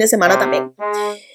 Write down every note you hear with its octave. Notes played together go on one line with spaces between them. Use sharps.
C3
G#3